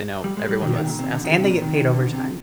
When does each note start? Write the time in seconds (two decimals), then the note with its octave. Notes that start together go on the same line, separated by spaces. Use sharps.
0.24 G3
0.37 G#3
0.49 G3
0.61 D#3
0.74 D#3
0.87 A#2
0.99 C3
1.13 D3
1.24 D#3
1.37 C3
1.50 A#2
1.62 D#3
1.75 D#3
1.93 D3
2.13 C3